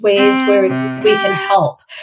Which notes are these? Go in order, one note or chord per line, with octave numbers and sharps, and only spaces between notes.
C4
C3
G4